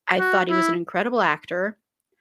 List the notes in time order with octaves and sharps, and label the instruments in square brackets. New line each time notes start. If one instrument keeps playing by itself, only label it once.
[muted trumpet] F#4
E4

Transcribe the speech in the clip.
I thought he was an incredible actor.